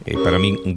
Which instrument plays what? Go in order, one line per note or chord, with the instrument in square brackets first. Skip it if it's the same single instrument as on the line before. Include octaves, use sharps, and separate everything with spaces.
[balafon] C#4 G4 A#4 C#5 [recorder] C#6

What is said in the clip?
para mí